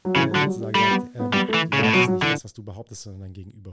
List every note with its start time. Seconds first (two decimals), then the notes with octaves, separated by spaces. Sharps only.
0.05 F#3
0.16 C#3 E3
0.31 F#3
0.35 D3
0.41 G3
0.46 F#3
0.60 G3
0.75 G3 A3
0.91 B3
1.19 B3
1.33 G3 B3
1.48 A3
1.54 E3
1.73 C#3
1.79 A3
1.84 A2
1.93 B2 F#3
2.08 F#3
2.22 D3 E3